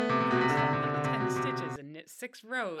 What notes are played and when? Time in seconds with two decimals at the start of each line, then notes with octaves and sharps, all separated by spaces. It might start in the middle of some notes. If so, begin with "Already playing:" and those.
Already playing: A3 B3
0.09 C3
0.21 C3
0.31 B2
0.41 C3
0.50 D3
0.57 C3
0.73 C3
0.84 D3
0.94 D3
1.04 C3
1.20 B2
1.36 C3